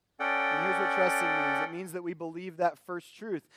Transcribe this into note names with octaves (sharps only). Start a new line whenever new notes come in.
C#4 A4 D5 F#5 G5